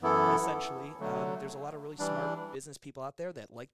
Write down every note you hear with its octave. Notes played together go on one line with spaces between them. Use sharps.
F#2 E3 B3 E4 A4
D3 F#3 A3
E3 G3 D4